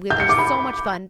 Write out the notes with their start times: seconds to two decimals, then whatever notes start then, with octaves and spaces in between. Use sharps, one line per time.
0.10 G6
0.20 C#7
0.29 D6
0.39 B5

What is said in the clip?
We, there's so much fun.